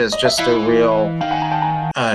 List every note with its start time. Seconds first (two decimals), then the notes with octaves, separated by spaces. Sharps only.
0.12 D#5
0.25 E5
0.38 E3 D#5 F5
1.21 D#3 F5 G5
1.31 F#5 G#5
1.42 G#5 A#5
1.52 G5 A5
1.62 G#5 A#5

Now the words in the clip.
as just a real uh,